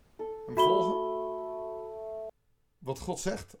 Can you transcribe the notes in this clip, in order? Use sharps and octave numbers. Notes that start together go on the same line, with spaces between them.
A4
A3 F#4 B5 G7